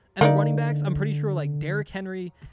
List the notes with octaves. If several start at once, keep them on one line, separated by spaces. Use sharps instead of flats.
D3 A#3 D#4 D5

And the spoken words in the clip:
And the running backs, I'm pretty sure like Derrick Henry,